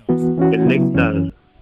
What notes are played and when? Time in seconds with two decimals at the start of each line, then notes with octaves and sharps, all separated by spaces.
0.09 E3 B3 F#4
0.37 E3 C#4 F#4
0.66 C#3 F#3 B3 E4
0.94 F#2 E3 C#4